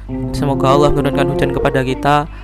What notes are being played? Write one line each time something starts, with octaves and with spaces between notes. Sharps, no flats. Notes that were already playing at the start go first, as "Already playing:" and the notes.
C3
C3
C3
F3
F3
G4
C4
F3
F3
A#4
A#4
A#4
D4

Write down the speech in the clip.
semoga Allah menurunkan hujan kepada kita.